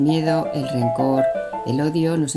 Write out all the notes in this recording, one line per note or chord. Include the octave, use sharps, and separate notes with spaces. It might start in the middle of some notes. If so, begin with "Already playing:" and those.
Already playing: E4 B4
F5 A5
E5 G#5
G#5
E4 B4 D5 F5
C5 E5
E5 G#5
E4 A4 D5 F5
C5 E5
B4 D5
E4 A4 F5 A5
D4 A4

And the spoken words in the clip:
miedo, el rencor, el odio nos